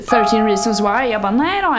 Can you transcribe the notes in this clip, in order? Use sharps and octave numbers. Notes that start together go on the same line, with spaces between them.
E5 F5 G#5 D6 D#6